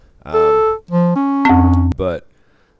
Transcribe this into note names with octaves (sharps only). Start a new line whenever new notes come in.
A4
F3
C#4
F2 C4